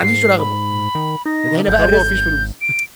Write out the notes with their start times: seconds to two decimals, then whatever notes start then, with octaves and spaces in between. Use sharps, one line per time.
0.03 G#2 C7
0.39 B5
0.95 D#3
1.26 D#4 A#6
1.68 G#1 G6
2.61 D7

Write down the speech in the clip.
عنديش رغبة. هنا بقى الرزق مفيش فلوس.